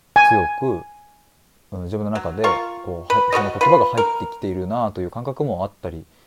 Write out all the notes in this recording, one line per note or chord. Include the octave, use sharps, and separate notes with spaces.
G#5
F#3
F4 A#4 C#6
B4
F#4 A#4 C#5 D#5
F4 B4
A#4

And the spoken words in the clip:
強く、うん、自分の中でこうはいその言葉が入ってきているなという感覚もあったり